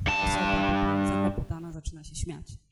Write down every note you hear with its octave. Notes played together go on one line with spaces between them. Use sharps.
G2 A5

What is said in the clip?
osoba tutaj zakłopotana zaczyna się śmiać.